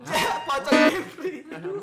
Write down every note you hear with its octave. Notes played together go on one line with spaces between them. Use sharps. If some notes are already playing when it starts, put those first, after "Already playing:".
A#5
B3 D4 D#4